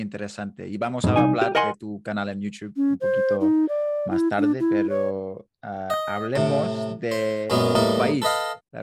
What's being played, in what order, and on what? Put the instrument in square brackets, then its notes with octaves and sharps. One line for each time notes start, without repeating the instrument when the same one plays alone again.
[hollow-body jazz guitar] F2 G#2
C2 C#3 D#4 G#5
G4
A#4 D#5 F#5 G#5 C6
[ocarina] C#4
C5
D#4
D5
E4
D4
E4
C#5
[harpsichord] D#5
A2 C3
C5
F#2 A#2 F#3 G#3 B3
E2 A2 G3 A#3 D#4
A4 B4 D#5 F5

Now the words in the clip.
interesante y vamos a hablar de tu canal en YouTube un poquito más tarde, pero ah, hablemos de, tu país, la